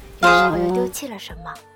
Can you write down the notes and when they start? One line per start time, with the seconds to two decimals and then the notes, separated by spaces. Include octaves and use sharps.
0.23 F3 G#4 C5 F5
0.39 F#3
0.50 D#3
0.55 F3
0.70 F#3